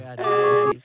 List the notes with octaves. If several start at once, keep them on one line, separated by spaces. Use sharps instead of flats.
F#4
G#4 D6
C#6